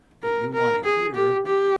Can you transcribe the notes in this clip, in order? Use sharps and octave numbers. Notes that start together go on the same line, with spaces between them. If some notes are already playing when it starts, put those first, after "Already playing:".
A#4
A#4
G#4
G4
G4